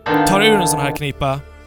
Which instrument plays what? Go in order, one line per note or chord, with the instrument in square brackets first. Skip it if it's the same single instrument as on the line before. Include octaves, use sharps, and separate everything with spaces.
[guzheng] D#3 B3 D4 F4 A4 C5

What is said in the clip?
ta dig ur en sån här knipa